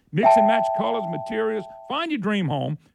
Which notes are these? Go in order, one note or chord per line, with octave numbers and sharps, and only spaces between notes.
E5 G5 A5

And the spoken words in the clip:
Mix and match colors, materials, find your dream home.